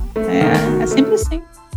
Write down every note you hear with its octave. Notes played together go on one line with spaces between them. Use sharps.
A3
D#3
F#4
A3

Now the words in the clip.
É, é sempre assim.